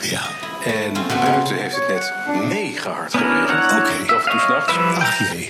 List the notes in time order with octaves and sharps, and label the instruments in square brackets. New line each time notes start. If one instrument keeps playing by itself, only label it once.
[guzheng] D#5
E4
A3
C4 C#4 F4
B2 A3 C4 F#4
C#3
[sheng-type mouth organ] C#5
F#5
D4
[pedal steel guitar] B3 C#4 D4 E4 A#4
D4 E4 C#5 F#5 A#5
E5
C#5 D#5 F5
F3 G3 E4 B4 E5
G5 A#5